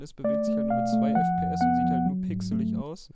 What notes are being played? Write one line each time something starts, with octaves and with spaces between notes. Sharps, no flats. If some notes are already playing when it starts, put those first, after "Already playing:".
A3 D5
A3
B2 F5
A3
F3 F#5
F2
B3 F#5
F3
F#3
G#2
A3